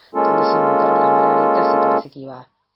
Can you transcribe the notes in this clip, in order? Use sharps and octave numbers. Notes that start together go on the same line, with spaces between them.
G#3 A#3 C#4 F4 A4